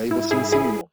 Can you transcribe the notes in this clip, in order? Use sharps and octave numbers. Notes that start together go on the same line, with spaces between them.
G#2 E4
G#2 E4 G#4
A1 E4 G#4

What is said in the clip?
aí você inseminou.